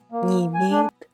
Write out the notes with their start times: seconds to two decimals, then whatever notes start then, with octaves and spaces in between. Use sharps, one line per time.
0.12 A#3
0.55 G#5
0.71 D4